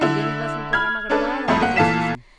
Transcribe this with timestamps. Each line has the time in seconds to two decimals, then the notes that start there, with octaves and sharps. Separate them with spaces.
0.01 D3 E4
0.73 B5 F6 G#6
1.10 C#4 D4 A4 B4
1.48 C2 F2 A3 E5 B5
1.60 G1 A#3 F#5
1.76 A#2 E3 A4 F5 B6 E7